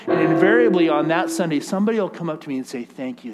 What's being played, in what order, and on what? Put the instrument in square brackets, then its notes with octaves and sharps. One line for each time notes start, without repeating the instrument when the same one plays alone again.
[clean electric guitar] E4 F#4 C5 E5 F5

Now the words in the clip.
And invariably on that Sunday, somebody will come up to me and say, thank you.